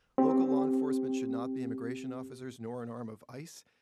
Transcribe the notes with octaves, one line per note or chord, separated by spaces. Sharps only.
C4 G4